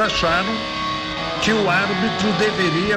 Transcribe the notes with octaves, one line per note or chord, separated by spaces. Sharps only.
D#4 C#5
E3 B3
D#3 C5
G2 F#3
A#3 C4
D#2 D5